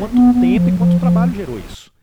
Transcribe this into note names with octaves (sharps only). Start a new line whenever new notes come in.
B3
B3
F3
F#3
F3
F3